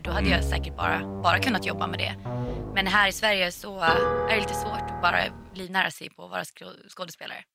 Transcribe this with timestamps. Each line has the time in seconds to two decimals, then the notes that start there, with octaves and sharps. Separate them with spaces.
0.05 C#2
0.82 G2
1.33 G2
2.25 B2
2.48 G#1
3.87 D#1 G#4 B4 G#5 D6 G#6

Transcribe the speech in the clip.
Då hade Mm. jag säkert bara, bara kunnat jobba med det. Men här i Sverige så är det lite svårt att bara livnära sig på att vara skå- skådespelare.